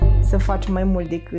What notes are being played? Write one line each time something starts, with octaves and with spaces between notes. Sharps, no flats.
G1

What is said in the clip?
să faci mai mult decât...